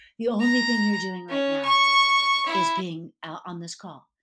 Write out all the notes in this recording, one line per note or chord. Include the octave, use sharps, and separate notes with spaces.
A#5
C#4
C#6
E4